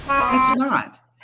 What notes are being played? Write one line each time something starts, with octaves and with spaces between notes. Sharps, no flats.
C#4
B3
C4